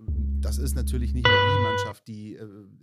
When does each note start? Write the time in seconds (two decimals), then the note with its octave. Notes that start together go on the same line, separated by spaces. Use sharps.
0.08 C#2
1.25 G2 B4